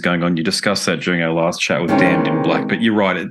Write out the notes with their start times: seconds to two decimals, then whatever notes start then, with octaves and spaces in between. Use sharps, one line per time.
1.88 C3 D#3 E3 G#3 C4 C#4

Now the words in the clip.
going on. You discussed that during our last chat with Damned in Black, but you're right.